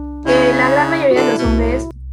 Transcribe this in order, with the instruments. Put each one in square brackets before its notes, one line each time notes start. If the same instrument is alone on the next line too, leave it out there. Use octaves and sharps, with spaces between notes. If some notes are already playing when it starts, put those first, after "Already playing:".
Already playing: [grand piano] D4
[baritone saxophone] C#3 [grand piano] E4
[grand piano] F#4
[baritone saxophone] D3 [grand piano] E4
[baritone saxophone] B2
A2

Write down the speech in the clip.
que la gran mayoría de los hombres,